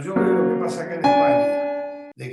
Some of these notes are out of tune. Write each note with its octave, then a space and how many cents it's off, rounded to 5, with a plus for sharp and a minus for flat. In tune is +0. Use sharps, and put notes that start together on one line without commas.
F#3 +0 A#3 +0
D4 -25 G#5 +0